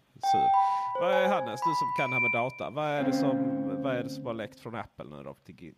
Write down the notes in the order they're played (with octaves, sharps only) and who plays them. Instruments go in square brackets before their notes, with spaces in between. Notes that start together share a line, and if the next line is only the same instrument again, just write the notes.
[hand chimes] G5
B5
C5
G#5
B5
D7
[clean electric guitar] D2 C4 C#4 C5 F5